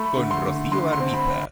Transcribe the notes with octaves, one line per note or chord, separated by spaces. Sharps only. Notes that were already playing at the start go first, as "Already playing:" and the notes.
Already playing: A3 B5
D3
C6
D3
D3 C6
C6
C4
B5
C4